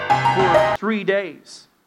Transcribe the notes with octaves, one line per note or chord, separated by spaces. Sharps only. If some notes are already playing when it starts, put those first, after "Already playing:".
Already playing: G1
C3 G#5
A#5
D2
D#5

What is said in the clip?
for three days.